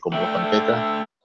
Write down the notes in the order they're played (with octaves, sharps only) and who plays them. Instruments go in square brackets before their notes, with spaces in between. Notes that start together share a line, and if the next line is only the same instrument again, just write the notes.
[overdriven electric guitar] D3 A3 [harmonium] E5 G5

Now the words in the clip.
comimos panquecas